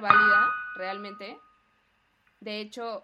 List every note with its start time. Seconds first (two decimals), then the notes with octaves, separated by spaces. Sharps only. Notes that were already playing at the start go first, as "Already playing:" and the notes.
0.10 D#6 F#6